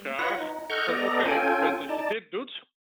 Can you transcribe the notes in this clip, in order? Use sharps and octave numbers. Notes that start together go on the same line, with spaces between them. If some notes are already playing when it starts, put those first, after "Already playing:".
F4 B4 C#5 F#5 B5 A#6
D#4
A4 D#5 F#5 C#6 F6 G6
B3 A4 D5 D#5 A#5
C#4 F4 A4 G5 G#5
D#4 D5 A5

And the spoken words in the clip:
vraag van oké, op het moment dat je dit doet,